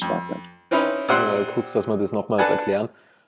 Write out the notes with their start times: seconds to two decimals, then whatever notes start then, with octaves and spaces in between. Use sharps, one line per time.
0.02 F2
0.71 C4 C#4 D#4 E4 B4
1.08 A#2 G3 C4 E5 F#5 C6
2.38 D4 A4 B4 F#5 G#5